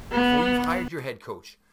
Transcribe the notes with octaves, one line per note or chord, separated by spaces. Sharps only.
B3